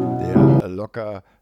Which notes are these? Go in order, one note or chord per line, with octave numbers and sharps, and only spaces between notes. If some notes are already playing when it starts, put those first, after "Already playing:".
Already playing: B2 F#3 C#4 E4
C#2 C#3 E3 G3